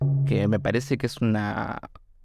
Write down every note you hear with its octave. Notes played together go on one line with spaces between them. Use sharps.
C#3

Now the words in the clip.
que me parece que es una,